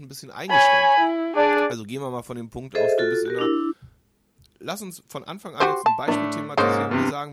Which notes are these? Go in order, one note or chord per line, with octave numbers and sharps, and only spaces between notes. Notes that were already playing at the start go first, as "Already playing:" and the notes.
C#5 G#5 B5
E4
D4 G#4 D5
G#4 A4 C5 D#5 E5
F4 F#4 A4
F#4 G4 A#4
D4 E4
F#4 G4 C5 C6
A5
A2 A3 D4
G#2 G#3 A#3 C#4 C5 C#5
E2 G2 C3